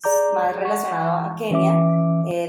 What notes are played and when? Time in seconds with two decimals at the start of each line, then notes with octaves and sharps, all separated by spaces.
0.04 G#4 D5 A#5 D6 G6
0.63 F#5 C#6
1.51 E3 C#4 E5 D6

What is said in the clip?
más relacionado a Kenia, eh,